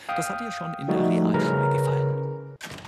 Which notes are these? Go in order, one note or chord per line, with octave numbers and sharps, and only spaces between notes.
F5 G5 D#6
F3 G3 A3 D#4 F#4
C#3 C#4 A#4 B4 A#5